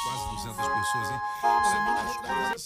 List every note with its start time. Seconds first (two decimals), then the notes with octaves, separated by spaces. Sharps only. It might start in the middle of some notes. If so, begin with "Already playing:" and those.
Already playing: A#5 C#6
0.15 C#4 G#4
0.58 C#4 G#4 G#5 C6
1.01 C#4 G#4
1.43 A#3 F4 G#4 G#5 C6
1.85 A#3 F4 G#4
2.28 C4 G4 G5 A#5